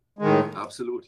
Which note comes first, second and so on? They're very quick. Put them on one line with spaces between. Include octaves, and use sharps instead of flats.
G#3 D#3 A2